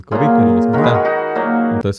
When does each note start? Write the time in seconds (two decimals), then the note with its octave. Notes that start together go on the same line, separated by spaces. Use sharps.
0.11 A#2 F#3 A#3 F4 G#4
0.73 D#3 G#3 F#4 A#4
0.83 G#4 B4
0.94 F#4 A#4
1.05 D#4 F#4
1.35 A#2 F#3 A#3